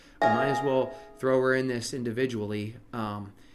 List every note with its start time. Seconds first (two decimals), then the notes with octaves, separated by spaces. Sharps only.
0.22 G#4 A#4 E5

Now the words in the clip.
We might as well throw her in this individually. Um,